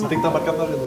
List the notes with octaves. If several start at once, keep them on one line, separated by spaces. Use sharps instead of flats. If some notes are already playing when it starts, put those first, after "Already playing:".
C6
D2 C3 F3 A#5
C5
A#4
C5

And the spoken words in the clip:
Tem que estar marcado na agenda.